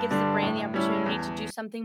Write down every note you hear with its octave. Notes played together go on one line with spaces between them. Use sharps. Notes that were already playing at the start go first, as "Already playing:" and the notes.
Already playing: G2 A5
D3 G3 D4
A2
G3 C#4 E4
E2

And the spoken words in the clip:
gives the brand the opportunity to do something